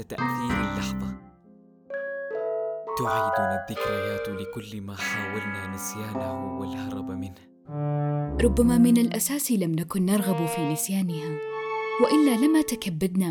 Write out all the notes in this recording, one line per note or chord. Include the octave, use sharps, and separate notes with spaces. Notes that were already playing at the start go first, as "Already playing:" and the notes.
C3 B3 C5 A#5 D6 D#6 A#6
C2 C4 D4 B6
C#5 G#6
A4 B4 E5
A4 A#5 C6 C#6
E5 G5 B5 D#6 F6 F#6
C#5 F5 F#5 F#6 G#6
G#4 A#4 C5 D5
G3 B3 C#4
C3
D3
C#2
F3
A#3
A4
A5 C#6